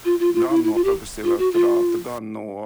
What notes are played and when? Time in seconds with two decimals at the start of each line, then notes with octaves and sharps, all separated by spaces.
0.05 F4
0.20 F4
0.34 F4
0.49 E4
0.64 E4
0.74 F4
0.84 G4
1.24 F4
1.39 F#4
1.53 F4